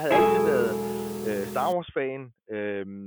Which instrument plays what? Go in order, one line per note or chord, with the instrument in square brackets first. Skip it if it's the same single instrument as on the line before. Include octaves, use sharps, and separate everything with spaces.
[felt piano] E1 F#3 A4 [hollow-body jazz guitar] E4 G#4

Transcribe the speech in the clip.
havde altid været øh, Star Wars-fan, øh,